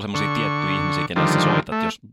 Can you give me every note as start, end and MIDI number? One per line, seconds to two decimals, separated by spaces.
0.15 1.06 50
0.15 1.06 85
1.16 1.60 50
1.16 1.60 51
1.16 1.60 53
1.16 1.60 55
1.72 1.90 57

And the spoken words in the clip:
semmoisia tiettyjä ihmisiä, kenelle sä soitat, jos